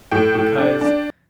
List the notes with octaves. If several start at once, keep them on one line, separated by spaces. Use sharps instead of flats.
A2 G5
A2
D4
D4